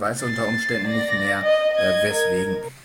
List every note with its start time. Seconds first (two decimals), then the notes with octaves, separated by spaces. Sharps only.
0.20 A6 C7
0.88 D5 A#6
1.43 D#5
1.74 D#5 G#6
2.12 A#4